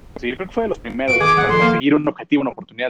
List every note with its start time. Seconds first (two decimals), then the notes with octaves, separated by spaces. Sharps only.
1.08 B2 F#4 F5 D7
1.20 D#3 G#4 D6
1.37 A#2 G#3 F#5
1.49 D#3 F3 A4 C6
1.61 A#3